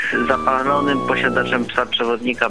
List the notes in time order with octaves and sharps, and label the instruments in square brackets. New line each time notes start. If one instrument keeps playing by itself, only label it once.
[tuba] D#2 [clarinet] D6
[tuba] B1 [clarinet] C#6
[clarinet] E6